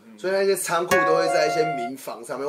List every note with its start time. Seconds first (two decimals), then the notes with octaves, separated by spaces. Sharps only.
0.91 F#4 B4 C#5
1.26 F5